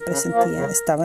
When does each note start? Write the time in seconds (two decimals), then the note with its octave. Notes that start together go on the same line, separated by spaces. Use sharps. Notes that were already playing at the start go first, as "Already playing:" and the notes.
Already playing: A#4
0.08 C#3
0.32 F3 A#3
0.55 C#3